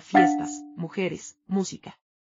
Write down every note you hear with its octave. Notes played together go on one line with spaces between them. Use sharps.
D4 F5 F#5 A6 B6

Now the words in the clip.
fiestas, mujeres, música.